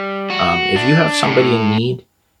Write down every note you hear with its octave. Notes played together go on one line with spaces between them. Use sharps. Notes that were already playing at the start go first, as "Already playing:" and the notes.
Already playing: G3
F#4
D4
A2